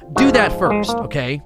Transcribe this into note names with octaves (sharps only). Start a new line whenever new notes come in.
G#2 F3 G#3 D#4 F#4
F4 G#4
A#3
G#3
A#3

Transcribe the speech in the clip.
Do that first, okay?